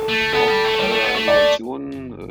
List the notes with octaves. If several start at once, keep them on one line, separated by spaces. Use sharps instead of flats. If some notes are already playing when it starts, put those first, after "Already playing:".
Already playing: A4
A3
B3 A4
G3
A3
G3
A3
B3
A3
D5